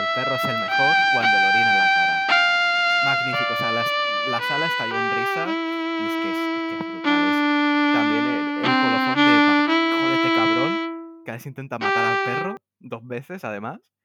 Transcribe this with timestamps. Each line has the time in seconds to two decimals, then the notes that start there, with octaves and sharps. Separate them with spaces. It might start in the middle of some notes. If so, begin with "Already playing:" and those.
Already playing: E5
0.70 G5
1.23 G5
2.29 F5
3.34 D5
4.41 B4
4.93 G4
5.47 E4
7.05 D4
8.63 C4
9.16 D4
9.69 E4
11.81 G4